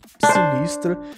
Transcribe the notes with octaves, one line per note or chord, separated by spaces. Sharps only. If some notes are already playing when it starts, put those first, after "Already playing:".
D4
C5
D4